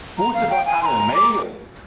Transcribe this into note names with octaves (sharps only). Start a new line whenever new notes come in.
A#5
F5
G5
G#5
C6
A#5
D6